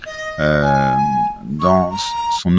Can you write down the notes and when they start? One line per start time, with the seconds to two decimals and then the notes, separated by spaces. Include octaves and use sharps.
0.06 D#5
0.62 G#5
1.60 C#6
1.90 A#5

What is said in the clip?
dans son